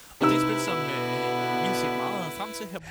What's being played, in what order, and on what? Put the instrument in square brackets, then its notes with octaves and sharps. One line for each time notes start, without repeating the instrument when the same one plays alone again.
[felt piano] C3 D#4 E6 [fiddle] E4 B4
[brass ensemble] B2 D3 B3 [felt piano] E7